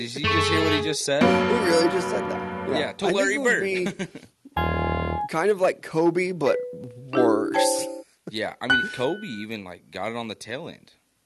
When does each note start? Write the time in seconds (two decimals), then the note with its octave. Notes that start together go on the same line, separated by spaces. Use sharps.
0.24 F#2 A3 G#4 C#6
1.21 F1 G2 F#3 A#3 D7
4.57 D#1 E2 F4 G#5
6.47 B4
7.13 D4 E4 G4
7.54 C5 C#5 G5 A5 G#6
8.70 F#6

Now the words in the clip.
did you just hear what he just said? He really just said that. Yeah, Yeah, to I Larry Bird. be kind of like Kobe, but worse. yeah, I mean Kobe even like got it on the tail end.